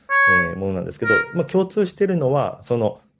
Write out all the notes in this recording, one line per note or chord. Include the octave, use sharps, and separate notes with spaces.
C#5
A#4